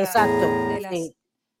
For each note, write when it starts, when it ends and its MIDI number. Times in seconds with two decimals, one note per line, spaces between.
0.17 0.76 40
0.17 0.76 45
0.17 0.81 68
0.17 0.76 82